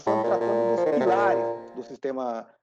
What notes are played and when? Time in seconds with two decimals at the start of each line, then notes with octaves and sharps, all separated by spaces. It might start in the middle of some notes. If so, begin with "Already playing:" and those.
0.07 A2
0.24 A#2
0.40 A#2
0.77 F3
0.86 D#3
0.92 D3
1.00 C3
1.06 A#2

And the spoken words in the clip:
estamos tratando dos pilares do sistema